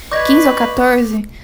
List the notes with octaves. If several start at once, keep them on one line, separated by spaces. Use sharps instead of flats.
B4 D5 D#5 C#6 D6 G6 G#6 A#6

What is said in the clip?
15 ou 14,